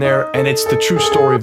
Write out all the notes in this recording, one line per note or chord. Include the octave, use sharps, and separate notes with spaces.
D#4
A4
A4
G#4
A4
G#4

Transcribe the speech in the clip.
there, and it's the true story of